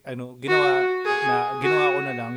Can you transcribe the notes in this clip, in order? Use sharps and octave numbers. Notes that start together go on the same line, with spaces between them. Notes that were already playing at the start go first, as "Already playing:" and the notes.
F#4
G#4
F#4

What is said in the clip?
ano, ginawa, na, ginawa ko na lang